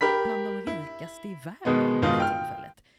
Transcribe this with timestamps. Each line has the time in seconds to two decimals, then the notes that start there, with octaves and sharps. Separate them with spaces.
0.01 G4 A#4 B5 B6
0.67 E4
1.65 B2 D#3 G#3 B3
2.02 G#2 B2 D#3 D#4 F4
2.20 G5 F6